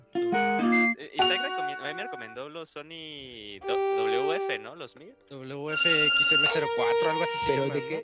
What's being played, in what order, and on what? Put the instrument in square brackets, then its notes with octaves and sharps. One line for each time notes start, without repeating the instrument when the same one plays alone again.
[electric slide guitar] F4
[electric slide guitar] G#3 A#4 [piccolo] F#5
[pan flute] A#3 [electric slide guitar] D#4 F4
[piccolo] C7
[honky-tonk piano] F#4 F7
[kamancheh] G4
[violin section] F6
A#4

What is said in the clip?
Entonces no. Eh, Isaac recomien- a mí me recomendó los Sony do- WF, ¿no? Los míos. WFXM04, algo así se Pero llaman, ¿de qué,